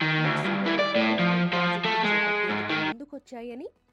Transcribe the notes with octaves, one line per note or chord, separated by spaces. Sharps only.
D#3
D2
G2
E3
D5
A2
F3
F3
A3
G#3
G#2
D#3